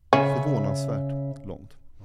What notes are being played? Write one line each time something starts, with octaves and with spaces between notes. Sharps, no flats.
C#3 C#4 E5